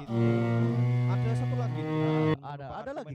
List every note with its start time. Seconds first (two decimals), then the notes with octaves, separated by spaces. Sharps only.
0.10 A#2
0.65 B2
1.73 D#3